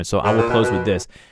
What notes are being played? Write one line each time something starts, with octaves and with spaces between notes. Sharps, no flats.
G#2
A#2
B2
B2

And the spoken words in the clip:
it. So i will close with this.